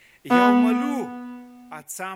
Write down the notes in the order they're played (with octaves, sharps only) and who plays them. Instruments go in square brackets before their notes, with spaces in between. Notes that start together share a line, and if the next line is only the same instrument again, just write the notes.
[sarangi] B3